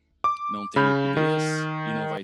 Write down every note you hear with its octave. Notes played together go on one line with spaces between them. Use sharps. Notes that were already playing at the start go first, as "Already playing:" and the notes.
D6
C#3 B5 F6 G6
D#3